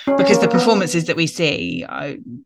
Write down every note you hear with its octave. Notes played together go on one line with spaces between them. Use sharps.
C#4
C#4
A#3
A#3
B3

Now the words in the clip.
because the performances that we see I,